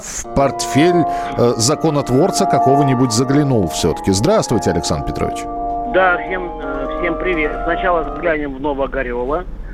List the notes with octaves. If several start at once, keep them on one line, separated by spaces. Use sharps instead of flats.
A#2
B4
A#3 A#4
C#5
C5
C#4 C#5
D5
C#4
D#5
D4 E5
D#5
E5
A#3
E5
F5
A#3 G#5
A5
A#3
A#5
A5
A#5
G#3 A5
G5
G#3
A5
E3 A#5
G#5
A5
C3
A#5
A#2 G#5 A5
D4
A#3
G3
D#3 G#5
A5
G#5
C4 G5
D#3 D5
C#5
D5
C4
C4 E5
F5
E5
G3
D3 D#5
E5